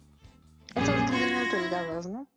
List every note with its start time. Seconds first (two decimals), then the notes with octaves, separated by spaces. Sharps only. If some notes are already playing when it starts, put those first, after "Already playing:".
0.76 A#1 F#2 G3 G#4
1.10 F4 F#4 C6 G#6 A#6
1.54 E4